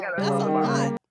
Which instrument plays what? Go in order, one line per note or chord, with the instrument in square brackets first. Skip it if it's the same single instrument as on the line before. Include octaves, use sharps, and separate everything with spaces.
[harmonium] C#3 [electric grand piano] G3
[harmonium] D#3
[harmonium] C#3 [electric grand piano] A#3